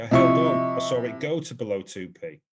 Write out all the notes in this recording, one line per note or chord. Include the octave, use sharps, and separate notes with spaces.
C3 F3 E4 D#5 E5 C#6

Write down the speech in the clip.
I held on. I saw it go to below 2p.